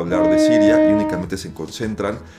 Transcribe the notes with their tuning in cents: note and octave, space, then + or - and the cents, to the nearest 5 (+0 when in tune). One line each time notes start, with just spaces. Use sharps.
D#4 -10